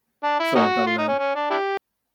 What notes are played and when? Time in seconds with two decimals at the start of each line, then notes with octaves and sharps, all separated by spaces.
0.23 D4
0.40 E4
0.56 C#4 D#4 F#4
0.86 F4
0.98 D#4
1.08 C#4
1.19 C#4
1.35 D4
1.50 D4 E4 G4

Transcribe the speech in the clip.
se on tälleen